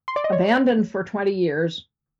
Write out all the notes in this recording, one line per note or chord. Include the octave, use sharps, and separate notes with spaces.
C6
D5
D#5
C#5